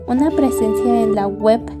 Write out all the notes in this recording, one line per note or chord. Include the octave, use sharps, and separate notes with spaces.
G4